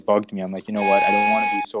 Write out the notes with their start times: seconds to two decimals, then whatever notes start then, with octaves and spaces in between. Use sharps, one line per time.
0.80 G#5 C#7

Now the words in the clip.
bugged me. I'm like you know what? I don't want to be so